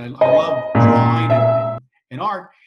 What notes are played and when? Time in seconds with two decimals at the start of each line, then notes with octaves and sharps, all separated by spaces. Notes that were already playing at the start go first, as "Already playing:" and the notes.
0.21 D#5
0.75 A#2
1.30 E5